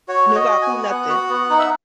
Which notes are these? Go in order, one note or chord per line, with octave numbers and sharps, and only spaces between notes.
F#4 C#5
F#4
D#5
F#4
G#5
B3
B3 F#5
F#4
B3
D#4
E5